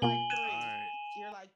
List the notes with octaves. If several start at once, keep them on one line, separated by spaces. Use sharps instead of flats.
B2 A#3 F4 G#5 F#7 G7
F#6 G#6 D#7 E7